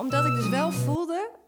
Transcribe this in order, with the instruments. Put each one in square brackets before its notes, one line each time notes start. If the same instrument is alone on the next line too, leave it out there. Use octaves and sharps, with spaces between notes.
[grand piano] B2 [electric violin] E6
[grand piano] F#3 C#4 [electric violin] D#6
[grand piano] B2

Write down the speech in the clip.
Omdat ik dus wel voelde...